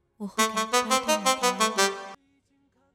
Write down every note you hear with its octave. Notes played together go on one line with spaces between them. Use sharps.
A3
A3
B3
C4
D#4
C4
B3
A3
G3